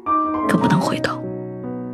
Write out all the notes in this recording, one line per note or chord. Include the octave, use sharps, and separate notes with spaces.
D#4 D6
D#4
C6
A3
C3 A#5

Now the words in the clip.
更不能回头。